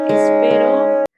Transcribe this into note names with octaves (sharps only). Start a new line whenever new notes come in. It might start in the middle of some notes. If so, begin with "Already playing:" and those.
Already playing: C#4 D#4
G#3
G#3